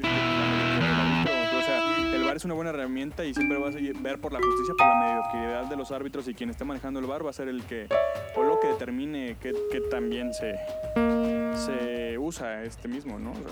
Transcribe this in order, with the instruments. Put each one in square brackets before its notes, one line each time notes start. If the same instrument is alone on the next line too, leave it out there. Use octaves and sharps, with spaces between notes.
[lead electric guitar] B2 E4
E2
E4 E5
[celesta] D4 D7
F#4 D6
F5 G5 A#5 D#6 D#7
[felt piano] C#5 D5 E5
[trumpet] A4
[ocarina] G#4
D#5
[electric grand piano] A#3